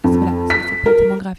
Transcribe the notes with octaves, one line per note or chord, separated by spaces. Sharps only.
F2
B6
A#4